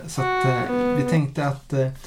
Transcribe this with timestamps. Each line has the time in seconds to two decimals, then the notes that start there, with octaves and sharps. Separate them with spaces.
0.17 F#4
0.66 B3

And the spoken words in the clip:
Så att eh, vi tänkte att eh,